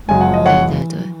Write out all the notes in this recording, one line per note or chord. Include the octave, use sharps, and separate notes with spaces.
F#1 F#2 C#3 G#3 G#5
F#5
D#5
C#5 F#5